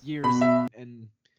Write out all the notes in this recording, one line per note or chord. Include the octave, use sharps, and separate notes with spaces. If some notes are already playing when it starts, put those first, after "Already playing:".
B2 B5
E5